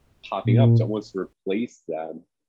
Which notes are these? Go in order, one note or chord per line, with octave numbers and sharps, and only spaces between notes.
A#2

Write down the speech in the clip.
popping up to almost replace them